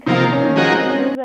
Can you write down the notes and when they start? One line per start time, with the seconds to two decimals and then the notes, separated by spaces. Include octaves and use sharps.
0.06 C3 F3 A#3 D#4
0.32 C#4
0.45 D#3
0.56 F3 G#3 D#4 F#4 A#4
0.72 C4
0.89 C#4